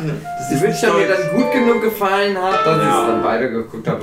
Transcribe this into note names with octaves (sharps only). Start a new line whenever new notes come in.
F5
D5
B4 C5 A5
G#4 C6
D#4 A4
G#3 A#3 F4